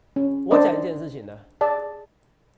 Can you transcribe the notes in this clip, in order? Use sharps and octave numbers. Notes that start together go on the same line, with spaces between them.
C#4
D4 C5 D5 D#5
G#4 D5 A5